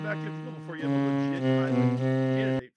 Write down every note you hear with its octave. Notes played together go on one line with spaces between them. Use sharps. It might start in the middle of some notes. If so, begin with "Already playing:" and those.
Already playing: D#3
C#3
C3
B2
C3